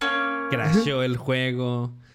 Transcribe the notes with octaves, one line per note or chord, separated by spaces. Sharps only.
A#3 C#4